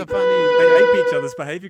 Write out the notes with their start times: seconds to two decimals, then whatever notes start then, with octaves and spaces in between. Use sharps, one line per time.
0.13 B4